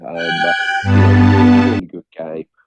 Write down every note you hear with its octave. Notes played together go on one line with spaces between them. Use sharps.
G5 F#6 G#6
G2 B3 A5